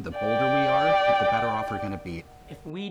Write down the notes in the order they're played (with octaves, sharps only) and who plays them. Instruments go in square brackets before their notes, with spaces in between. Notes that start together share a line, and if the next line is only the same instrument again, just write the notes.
[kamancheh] D5 G5